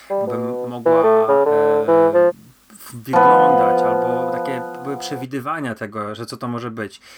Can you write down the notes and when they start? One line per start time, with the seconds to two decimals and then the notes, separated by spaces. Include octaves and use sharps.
0.10 G3
0.27 B2
0.86 E3
1.03 A3
1.28 C#3
1.46 D3
1.88 E3
2.14 F3
3.13 F3 B3